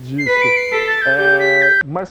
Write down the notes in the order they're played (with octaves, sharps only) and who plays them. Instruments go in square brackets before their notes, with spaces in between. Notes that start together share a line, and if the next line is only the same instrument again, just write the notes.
[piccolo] C7
[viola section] B4 [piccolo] B6
[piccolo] D7
C7
[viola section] A4 [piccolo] B6
[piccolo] A6
G6
[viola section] G4 [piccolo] G6
[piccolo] B6
G6